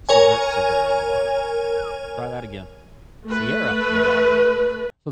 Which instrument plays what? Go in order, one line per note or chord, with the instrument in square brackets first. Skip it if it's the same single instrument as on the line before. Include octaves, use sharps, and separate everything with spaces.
[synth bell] A#4 C#5 G#5
[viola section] A3 B4